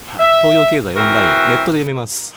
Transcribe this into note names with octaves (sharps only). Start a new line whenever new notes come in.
E5
E3 C4 F#4 A#4 E5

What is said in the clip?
はい、東洋経済オンラインネットで読めます。